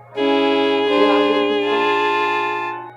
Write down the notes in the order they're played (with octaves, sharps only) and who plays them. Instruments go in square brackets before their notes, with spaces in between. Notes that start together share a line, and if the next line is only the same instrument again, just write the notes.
[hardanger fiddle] C#4 E4 [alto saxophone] G#4
[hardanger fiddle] D4 C5
F4 A5